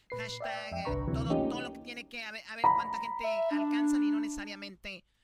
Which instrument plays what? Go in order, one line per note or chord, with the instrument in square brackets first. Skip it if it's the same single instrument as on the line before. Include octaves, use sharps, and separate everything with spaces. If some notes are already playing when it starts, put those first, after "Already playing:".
[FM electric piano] A#2 B4 C7
D5 E5 G5
F2 E5 G5
G1 C2 D4 B4 A#5 C#6
D2 C3 E3 F#3
A3 A#3 C#4 D#4 F4 G4
[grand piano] A#5 B5
[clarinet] E5
D4